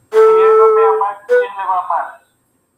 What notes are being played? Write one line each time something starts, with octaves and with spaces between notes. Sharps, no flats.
A4
B4